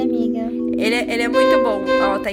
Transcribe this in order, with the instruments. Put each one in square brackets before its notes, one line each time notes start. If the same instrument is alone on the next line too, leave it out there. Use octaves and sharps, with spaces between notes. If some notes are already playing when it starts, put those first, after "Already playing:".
Already playing: [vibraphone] B3 E4 G4 B4
C4 D#4 F#4 B4 E5
[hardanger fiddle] C5
C5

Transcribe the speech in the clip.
amiga. Ele, é- ele é muito bom. Ó, tá